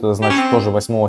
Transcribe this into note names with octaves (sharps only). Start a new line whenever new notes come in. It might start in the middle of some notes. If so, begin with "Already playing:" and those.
G4
C#4
C4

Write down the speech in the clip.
значит, тоже 8